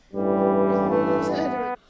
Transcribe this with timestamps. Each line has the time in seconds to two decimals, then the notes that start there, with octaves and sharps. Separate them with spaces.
0.13 A1 G2 E3 G3
0.89 A3
1.28 B3